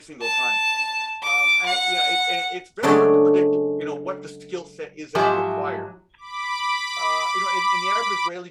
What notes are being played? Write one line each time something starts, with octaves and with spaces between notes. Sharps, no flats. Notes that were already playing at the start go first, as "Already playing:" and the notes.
A5
D6
F#5
C#3 F#3 G#3 A3 D4 G#4
G#2 F3 F#3 G4 E5 G#5
B5 D6